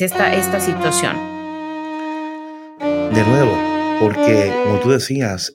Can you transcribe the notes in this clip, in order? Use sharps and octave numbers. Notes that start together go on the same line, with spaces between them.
F#2 F3 F#4
F4
D#4
F2 D3 F3 D4
D#4
D4
B3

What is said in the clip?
esta, esta situación. De nuevo, porque como tú decías,